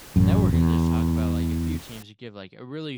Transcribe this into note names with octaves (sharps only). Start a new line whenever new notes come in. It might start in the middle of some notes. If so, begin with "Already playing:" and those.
A1 F#2
E2